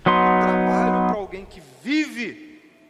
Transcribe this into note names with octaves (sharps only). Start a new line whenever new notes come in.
F#3 B3 D#4 C6